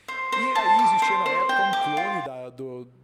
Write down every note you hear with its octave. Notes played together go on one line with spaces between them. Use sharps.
C5
C5
A5
D6
C5
C5
G5
D6
F4